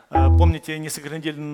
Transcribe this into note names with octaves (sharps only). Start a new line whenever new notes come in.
E2